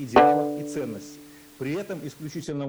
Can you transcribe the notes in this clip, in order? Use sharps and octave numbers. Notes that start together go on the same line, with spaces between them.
D3 B4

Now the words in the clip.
идеалов и ценностей. При этом исключительно